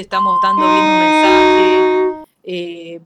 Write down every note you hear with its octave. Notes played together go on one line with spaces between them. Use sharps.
C6
D#4
F#4